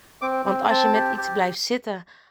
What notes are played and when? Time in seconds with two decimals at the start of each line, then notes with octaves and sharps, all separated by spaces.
0.22 C4 D6
0.46 C4
0.70 C4 A5
0.94 G4
1.18 G4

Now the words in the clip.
Want als je met iets blijft zitten